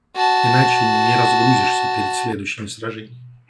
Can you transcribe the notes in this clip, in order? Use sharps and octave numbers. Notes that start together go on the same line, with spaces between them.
F#4 A5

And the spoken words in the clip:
Иначе не разгрузишься перед следующими сражениями.